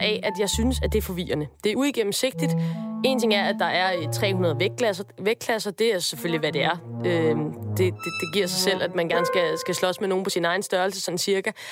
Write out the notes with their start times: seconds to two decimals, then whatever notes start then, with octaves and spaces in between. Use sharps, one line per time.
0.01 F#3
0.26 A5
0.54 D2
2.34 E3
2.74 A3
3.82 C#5
4.00 A#2
6.12 A#3
6.45 E3
6.78 A#2
7.51 G#2
7.98 E6
8.37 F#3
9.13 B4 C5